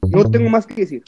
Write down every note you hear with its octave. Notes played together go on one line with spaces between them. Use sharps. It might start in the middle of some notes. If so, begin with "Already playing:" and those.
F#2
D#3
A2